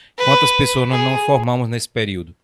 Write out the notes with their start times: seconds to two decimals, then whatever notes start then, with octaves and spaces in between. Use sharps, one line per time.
0.18 B4
0.91 G#4